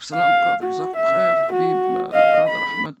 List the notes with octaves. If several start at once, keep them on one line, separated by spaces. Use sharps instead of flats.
F5
F#4
E5
F#4
D#5 F5
B5